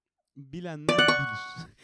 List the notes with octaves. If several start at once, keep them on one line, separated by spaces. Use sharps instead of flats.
D5
F#5
C#6